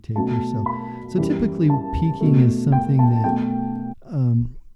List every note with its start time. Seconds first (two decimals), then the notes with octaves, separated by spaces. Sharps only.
0.16 B2 F#3 A3 A5
0.66 B5
1.18 F#2 E3 G3
1.70 A5
2.21 B2 F#3 A3
2.72 G5
2.99 A5
3.24 B2 F#3 A3 G5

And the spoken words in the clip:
taper. So, so typically peaking is something that um,